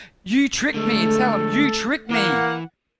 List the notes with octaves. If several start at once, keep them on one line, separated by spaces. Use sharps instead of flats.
D3 G#3 A3 A4
E3 A#3 F#5